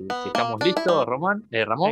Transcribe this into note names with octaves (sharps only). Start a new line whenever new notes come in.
B3
A#3
D4
E4
G3